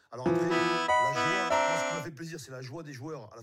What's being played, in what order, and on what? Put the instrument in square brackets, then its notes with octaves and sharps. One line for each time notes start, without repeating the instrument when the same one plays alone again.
[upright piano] E3 F3
[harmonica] B3 E4
[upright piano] D#5 F#5 [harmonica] B5
[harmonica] B3 E4
[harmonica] C4 D4 [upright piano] E5 A#5